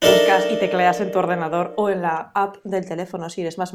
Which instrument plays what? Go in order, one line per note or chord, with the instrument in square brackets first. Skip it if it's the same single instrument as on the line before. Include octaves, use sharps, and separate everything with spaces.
[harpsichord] D4 D#4 A4 A#4 D#5 E5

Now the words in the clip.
Buscas y tecleas en tu ordenador o en la app del teléfono si eres más